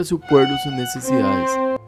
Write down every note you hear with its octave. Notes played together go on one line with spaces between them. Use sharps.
F#5
C4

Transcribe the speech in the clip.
a su pueblo sus necesidades,